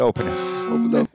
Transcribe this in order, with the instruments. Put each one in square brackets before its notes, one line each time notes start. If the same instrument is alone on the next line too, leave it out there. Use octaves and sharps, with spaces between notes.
[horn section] F#3 C4
[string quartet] A#3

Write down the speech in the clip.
open a open up